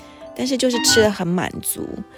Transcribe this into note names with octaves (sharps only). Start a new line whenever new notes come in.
C4 D#4 A#5
F#2 A#2 F#6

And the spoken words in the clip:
但是就是吃的很满足。